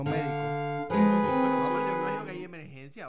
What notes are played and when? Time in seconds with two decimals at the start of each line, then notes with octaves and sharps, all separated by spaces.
0.06 D3 F5
0.90 F3 G#3 G#4 B4
1.24 D#3 C4